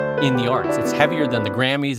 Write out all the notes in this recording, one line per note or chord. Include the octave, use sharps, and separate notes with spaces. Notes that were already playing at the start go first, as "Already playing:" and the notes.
Already playing: D2 D3 A3 C5 D5
B4
G4
F#4
E4
D4
B3
C4
D4
B4